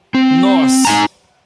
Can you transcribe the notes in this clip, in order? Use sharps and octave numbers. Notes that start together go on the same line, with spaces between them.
C4
D#4 G#5 A#5